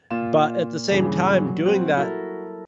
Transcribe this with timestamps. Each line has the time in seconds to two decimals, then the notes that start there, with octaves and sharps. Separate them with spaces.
0.11 A#2 F4 E7
0.90 G2 C#3 E3 G3
1.32 F#3
1.66 C4 F#4
1.97 E4 F#4 A4 A#4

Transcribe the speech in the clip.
But at the same time doing that